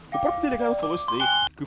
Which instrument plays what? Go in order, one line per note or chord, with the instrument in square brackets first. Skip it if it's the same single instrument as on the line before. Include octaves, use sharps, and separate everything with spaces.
[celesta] F5 G5 D6
D5
D6
[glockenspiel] C6
[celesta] G5 G#5 F#6 [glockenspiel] G7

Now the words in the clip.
o próprio delegado falou isso daí, que